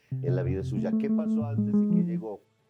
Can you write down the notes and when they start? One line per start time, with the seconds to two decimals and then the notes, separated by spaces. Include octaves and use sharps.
0.12 C3
0.28 C3
0.45 F2
0.60 C3
0.77 A3
0.93 A3
1.09 A3
1.25 A3
1.41 A2
1.58 G#3
1.74 G#3
1.90 F3